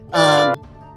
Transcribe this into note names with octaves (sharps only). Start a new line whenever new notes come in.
F4 G#4 B4 D5 F5